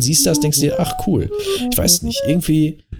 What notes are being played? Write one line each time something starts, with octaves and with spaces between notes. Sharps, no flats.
C#4
D4
C#3
C5
F#5
D3
G#4
G4
B3
F3
A#3
C#5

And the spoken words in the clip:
siehst das, denkst dir, ach cool. Ich weiß nicht, irgendwie